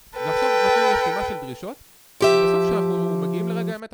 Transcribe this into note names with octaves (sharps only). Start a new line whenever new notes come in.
A4 B4 G5
F3 G4 E5